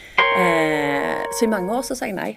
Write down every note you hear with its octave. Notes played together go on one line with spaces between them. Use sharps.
A#4 C#5 G5 C6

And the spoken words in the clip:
Eh, så i mange år så sa jeg nei.